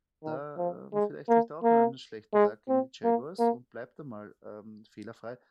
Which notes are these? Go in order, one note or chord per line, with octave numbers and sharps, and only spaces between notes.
D#3
F3
G#3
A#3
A#3
G#3
C4
A#3
A#3